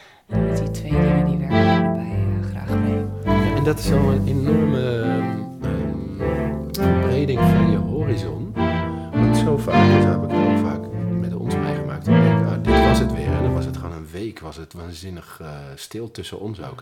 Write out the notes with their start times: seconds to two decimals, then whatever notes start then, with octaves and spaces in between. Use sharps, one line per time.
0.31 A1 A2 E3 G3
0.90 D2 D3 F3
1.50 G2 F3 A3 E4 G4
2.09 A1 G2 F3
2.66 G1 G2 D3 A3 C4
3.25 A1 G2 D3 A3 E4
3.84 G1 G2 E3
4.42 F2 E3 A3
5.02 C3 F3 C4 G4
5.61 D2 C3 E3 A3
6.19 D2 C3 E3 A3
6.78 F2 C3 G3
7.37 G1 G2 E3 A#3 F4
7.96 A1 G2 E3
8.54 F2 E3 A#3 E4 G4
9.13 A#1 A#2 A3 D4
9.71 G2 D3 G3 A#3 F4
10.30 G2 E3 A3 D4 F4
10.89 A1 A2 F3
11.47 F2 D3 G3
12.06 A2 E3 A#3
12.66 C2 A#2 A3 E4 G4
13.23 E2 C3 G3 D4